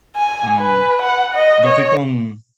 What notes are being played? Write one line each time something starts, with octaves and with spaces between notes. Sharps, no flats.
G#5
B4
F#5
D#5
C#5